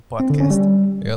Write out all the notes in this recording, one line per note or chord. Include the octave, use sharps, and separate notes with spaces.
C4
D3
C#4
G3